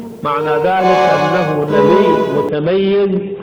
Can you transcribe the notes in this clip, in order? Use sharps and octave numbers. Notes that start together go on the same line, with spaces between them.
A#4
F#3 F#4 C5 D5 F#5 G#5
G#3 A3 B4